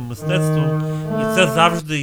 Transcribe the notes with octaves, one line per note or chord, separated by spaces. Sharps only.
D#3
A3